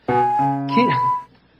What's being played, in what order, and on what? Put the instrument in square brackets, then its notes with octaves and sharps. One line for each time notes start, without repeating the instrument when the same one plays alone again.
[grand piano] B2 B3 [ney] G#5
[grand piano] C#3
[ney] B5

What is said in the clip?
Keep,